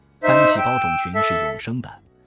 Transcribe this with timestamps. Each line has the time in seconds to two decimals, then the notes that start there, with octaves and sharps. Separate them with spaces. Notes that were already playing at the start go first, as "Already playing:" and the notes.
0.23 D#4 C5 E5
0.58 G5 E6
1.15 A4 E5